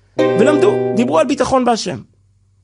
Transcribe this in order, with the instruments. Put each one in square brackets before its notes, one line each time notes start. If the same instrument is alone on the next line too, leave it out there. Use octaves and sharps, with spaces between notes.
[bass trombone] B2 [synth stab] D#4 C5 [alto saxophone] G4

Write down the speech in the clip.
ולמדו, דיברו על ביטחון בהשם.